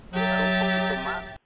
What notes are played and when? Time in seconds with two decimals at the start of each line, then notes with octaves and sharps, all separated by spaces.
0.14 F#3 G4 E5 A6